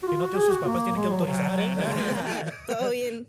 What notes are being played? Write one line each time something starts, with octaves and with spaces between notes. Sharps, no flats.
F#4
F4
F#4
G#4
F#4
A#3
G#3
F#3
F3
F#3
G#3